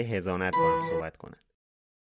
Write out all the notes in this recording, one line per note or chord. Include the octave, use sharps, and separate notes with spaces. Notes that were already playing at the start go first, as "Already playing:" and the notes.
E3 B4 B5